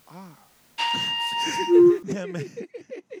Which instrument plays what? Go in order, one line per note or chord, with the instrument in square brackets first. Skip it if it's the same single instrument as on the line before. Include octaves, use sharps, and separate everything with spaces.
[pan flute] A#5
[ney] F4